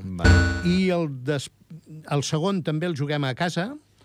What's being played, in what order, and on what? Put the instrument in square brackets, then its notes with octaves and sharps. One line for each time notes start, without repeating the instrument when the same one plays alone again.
[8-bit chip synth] C2 F2 F#6